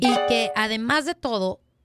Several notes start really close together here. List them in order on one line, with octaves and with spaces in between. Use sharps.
G5 G#4 F#5 D5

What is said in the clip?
Y que además de todo,